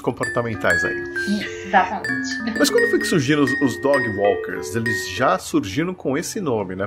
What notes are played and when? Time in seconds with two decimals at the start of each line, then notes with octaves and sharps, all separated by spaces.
0.23 F4 A6
0.55 C#4
0.70 G#6
0.85 F4
1.15 F4 G6
1.47 A4
1.78 C#4
2.04 A6
2.09 C4 G#6
2.31 A6
2.40 A3
2.56 A6
2.70 G#4
2.78 A#6
3.01 G#4 A#6
3.32 G#4
3.47 A#6
3.62 F4
3.94 F#4 A#6
4.25 A4
4.56 F#4
4.86 F#4 A#6
5.17 A4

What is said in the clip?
comportamentais aí. Exatamente. Mas quando foi que surgiram os, os dog walkers? Eles já surgiram com esse nome, né?